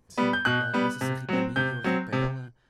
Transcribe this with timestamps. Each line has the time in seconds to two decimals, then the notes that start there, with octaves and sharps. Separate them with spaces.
0.17 G3 B3
0.33 G6
0.45 B2 F#6
0.73 G3 B3
1.01 C3
1.29 F#3 C4
1.56 C3 G6
1.84 F#3 C4
2.13 C3